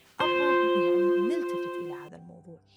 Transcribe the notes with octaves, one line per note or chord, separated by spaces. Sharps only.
F4 C5